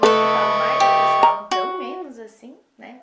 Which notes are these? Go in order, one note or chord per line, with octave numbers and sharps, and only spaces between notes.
A3 A4 B4 D#5 E5 C#6
G4
A#5
F#4